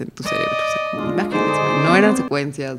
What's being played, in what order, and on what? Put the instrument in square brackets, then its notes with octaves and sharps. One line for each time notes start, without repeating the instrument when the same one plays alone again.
[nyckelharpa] D5 D#5
[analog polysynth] G#3 D4 F4
[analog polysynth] D3 D#4 G#4 [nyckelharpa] C5 D5
[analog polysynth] B3 C4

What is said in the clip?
en tu cerebro. O sea, como imágenes, güey. No eran secuencias,